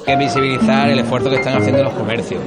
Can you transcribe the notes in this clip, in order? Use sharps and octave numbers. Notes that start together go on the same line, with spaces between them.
F5
E6
A3
A#2
G4
C7
G#2
C#5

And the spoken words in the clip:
Hay que visibilizar el esfuerzo que están haciendo los comercios.